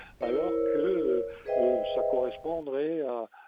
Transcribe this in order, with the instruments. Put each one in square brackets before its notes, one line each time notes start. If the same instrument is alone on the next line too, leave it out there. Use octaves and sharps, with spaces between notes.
[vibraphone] E4 A#4 C5 C#5
G#4 B4 C5 D#5 E5 G5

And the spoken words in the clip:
alors que ça correspondrait à,